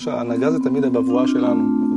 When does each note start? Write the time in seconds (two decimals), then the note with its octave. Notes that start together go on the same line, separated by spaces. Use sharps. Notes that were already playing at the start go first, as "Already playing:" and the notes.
Already playing: B3
0.28 C4
0.61 B3
0.95 C4
1.10 D4
1.27 F4
1.43 A3